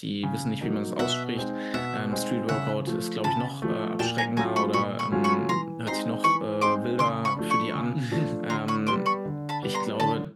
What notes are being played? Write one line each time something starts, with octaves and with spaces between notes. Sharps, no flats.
C#3
F#3 A#3 D#4
B2 E5 F#5
G#3 C4 D#4
B2 E5 F#5
G#3 C4 D#4
C#3 E5 F#5
F3 A3
C#3 A5 B5
F3 A3
A#2 G5 A5
G#5 A#5
F#3 A3 C#4 F4 G#5 A#5
B5 C#6
A#2 B5 C#6
B5 C#6
F#3 A3 C#4 F4
B5 C#6
E3 A#5 C6
G#3 C4 D#4 A#5 C6
E3 B5 C#6
G#3 C4 D#4 C6 D6
C#3 C6 D6
B5 C#6
F3 A3 D4
B5 C#6
C#3
F3 A3 D4
D3 A#5 C6
B5 C#6
G3 B3 C6 D6
B5 C#6
D3
A5 B5
G3 B3
A#5 C6
D3 A5 B5